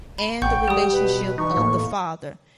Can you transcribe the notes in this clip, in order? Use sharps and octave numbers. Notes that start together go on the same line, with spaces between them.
B5
A1 F#5 G5 C#6 G6
G3 G4 D#6
B2 B4
E3 D#4 C#6
A2 A#3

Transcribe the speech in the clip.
and the relationship of the Father